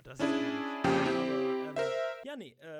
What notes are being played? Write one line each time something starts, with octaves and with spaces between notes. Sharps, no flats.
C#4 D4 E4 G#4 D5
F2 A#2 C#3 F3 G4 G5
C4 E4 G4
A#4 C5 E5